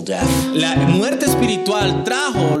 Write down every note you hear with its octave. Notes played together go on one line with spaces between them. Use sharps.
D#2 C#3 E3 C4
D#2 C#3 E3
D#2 C#3 E3 F#4
D#2 C#3 E3
C#3 E3 F#4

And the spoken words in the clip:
death. la muerte espiritual trajo